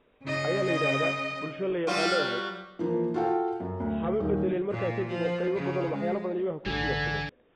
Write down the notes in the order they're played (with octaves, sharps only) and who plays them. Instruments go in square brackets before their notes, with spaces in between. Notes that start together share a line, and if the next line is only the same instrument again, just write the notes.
[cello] C#3 D#5
[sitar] F#3 G3 F4
[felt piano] E3 F3 A#3
F4 F#4 A4 F5 G5
F#2
D2
D#1 D#3
[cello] A#2
F3
C#3
G#3
[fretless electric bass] A1 G2 [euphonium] D3 [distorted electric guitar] E3 [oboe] G#5